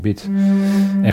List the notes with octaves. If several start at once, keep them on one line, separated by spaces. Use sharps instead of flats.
G3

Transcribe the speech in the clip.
bidt. En